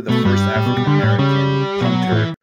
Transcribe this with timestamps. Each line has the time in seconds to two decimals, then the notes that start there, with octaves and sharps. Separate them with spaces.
0.09 B2 A3
0.25 G2 G3
0.56 A2
0.66 B2
0.77 B2
0.87 D3
1.03 A2
1.18 C#3 G3
1.81 B2 F#3
2.12 A2 E3